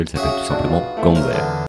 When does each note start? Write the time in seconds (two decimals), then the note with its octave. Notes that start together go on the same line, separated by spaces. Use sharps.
0.16 C#4 F4 F#4 G#4 E5
0.50 B1 D4 F#6
0.64 B3 F4
0.97 A3 E4 C5
1.15 E3 G#3 A#4 C#5 C6
1.31 E2 D3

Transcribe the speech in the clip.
elle s'appelle tout simplement Ganzer.